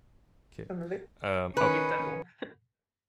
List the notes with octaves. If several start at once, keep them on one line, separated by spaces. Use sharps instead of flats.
D#3 C#4 B4